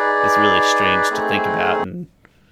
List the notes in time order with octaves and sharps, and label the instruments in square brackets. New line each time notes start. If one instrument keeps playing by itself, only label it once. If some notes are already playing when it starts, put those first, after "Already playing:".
Already playing: [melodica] D#4 G#4 B4 D5
A3 C4 D#4 G#4